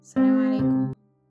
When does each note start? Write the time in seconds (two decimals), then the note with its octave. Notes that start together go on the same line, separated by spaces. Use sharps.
0.16 C4
0.59 C3